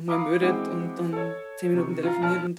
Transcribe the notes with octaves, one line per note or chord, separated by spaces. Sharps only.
F5 A#5 B5 D6 D#6
E3 G#3 C4 F#4 D6
A4 C#5
C3 D#3 C#6
F4 F5 A#5
B1 A5 F6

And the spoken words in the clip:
mal meldet und dann zehn Minuten telefoniert und